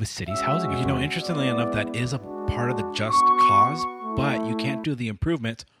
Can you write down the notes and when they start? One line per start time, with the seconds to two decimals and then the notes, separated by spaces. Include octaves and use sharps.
0.28 G#3 C#4 F#4 E5
1.21 G#3 B3 E4 D5
2.15 G#3 D4 F#4
3.09 B3 F#4 C#6
4.02 A3 E4